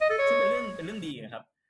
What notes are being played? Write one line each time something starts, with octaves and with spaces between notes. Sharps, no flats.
D#5
A4
C#5